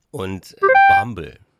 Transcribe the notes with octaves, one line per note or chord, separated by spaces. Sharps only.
G4
C5
G5